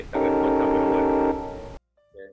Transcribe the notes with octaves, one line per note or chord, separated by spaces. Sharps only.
C#4 D#4 G4 A4 A#4